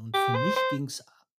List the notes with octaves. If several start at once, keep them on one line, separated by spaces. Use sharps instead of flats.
G4
C5
C5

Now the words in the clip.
Und für mich ging's,